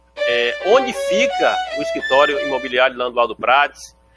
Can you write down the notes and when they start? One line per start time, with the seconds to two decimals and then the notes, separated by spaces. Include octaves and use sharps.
0.18 D5
0.64 G4
0.95 C#5
1.33 F#5
1.69 E5
2.02 A6
2.36 D5